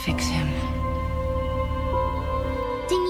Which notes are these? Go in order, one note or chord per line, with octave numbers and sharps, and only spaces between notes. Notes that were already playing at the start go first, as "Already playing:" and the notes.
D1 E2 B3 D4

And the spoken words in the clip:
fix him. Then